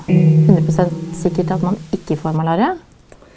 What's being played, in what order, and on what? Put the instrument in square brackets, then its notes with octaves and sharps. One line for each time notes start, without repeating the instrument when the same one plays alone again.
[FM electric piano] D#3 E3 F#3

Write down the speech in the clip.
100 sikkert at man ikke får malaria?